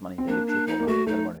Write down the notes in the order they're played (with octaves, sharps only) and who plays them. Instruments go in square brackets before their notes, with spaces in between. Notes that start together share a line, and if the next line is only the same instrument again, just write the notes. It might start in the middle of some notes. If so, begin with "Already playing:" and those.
[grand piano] C4
[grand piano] A#3 [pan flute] D4
[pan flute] D4
D#4
[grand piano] A#3
[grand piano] A3 [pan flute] F#4
[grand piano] A3 [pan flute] D#4